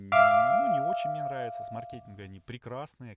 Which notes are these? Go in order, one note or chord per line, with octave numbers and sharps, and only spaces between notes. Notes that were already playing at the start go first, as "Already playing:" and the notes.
E5 F5 D6